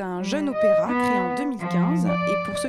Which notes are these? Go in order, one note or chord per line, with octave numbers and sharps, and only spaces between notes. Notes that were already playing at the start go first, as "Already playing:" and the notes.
G3
D#5
B3
F3
D5